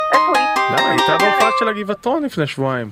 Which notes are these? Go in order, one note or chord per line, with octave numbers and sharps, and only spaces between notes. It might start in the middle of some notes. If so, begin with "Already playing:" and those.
Already playing: D#5
D#4 C6
D#5 G#5
G4 C6
C5 A#5
G4 A#5
G4 C6
C5 D6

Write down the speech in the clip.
איפה היא? למה? איפה היא הייתה? בהופעה של הגבעתרון לפני שבועיים.